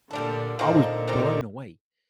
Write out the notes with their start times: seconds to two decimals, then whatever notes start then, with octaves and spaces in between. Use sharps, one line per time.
0.11 A#2 D3 G3 D4 A4
0.59 A#2 D3 F3 C4 D#4 A4
1.08 G3 C4 D#4 G4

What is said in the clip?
I was blown away